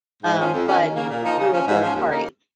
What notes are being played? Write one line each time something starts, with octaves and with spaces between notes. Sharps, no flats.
G#2
F3 C#4
F2
D#3 C#4
D#2
C#3 A#3
A#2
F3 A#3 D#4
C#3
F3 C#4
G#2
F3 C#4
D#2
C#3 A#3 D#4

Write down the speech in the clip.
um, but through a third party.